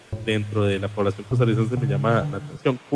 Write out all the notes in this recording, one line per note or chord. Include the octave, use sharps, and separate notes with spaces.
G#2
B2
C#3
D3